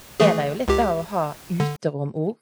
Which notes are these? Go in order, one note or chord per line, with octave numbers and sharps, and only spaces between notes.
E3 A3 G#4
C#2 G4
D3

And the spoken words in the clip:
er det jo litt det å ha uterom òg.